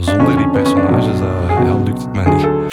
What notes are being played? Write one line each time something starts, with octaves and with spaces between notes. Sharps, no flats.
D4
F#1 F2 D3 F3 C#4
C#4
B3
C#4
D4
B1 A2 F#3
G#4
C#2 B2 F#3 F#4
D2 D3 F#3 G#4
A4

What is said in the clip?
Zonder die personages uh, ja, lukt het mij niet.